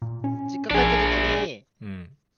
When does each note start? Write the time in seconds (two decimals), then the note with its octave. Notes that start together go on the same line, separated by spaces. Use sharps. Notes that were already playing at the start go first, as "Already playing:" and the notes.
0.02 A#2
0.24 C#4
0.71 A#1 D4 G#4